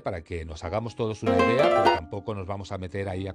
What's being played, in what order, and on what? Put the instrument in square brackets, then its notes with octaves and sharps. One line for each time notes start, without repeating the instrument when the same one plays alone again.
[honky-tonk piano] A#3 C4
[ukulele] C5
[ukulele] F4 D5 [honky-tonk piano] E5
[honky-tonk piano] E5 G5
[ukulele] F4 B4 A#5